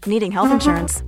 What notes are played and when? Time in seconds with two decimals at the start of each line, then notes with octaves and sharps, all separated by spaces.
0.42 C4
0.49 C#4
0.64 D4